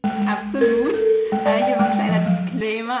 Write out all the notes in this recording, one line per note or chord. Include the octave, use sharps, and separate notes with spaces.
G#3
G#3
A#4
A4
G#3
D5
G5
G#3
F3
F#3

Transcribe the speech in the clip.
absolut, äh, hier so ein kleiner Disclaimer.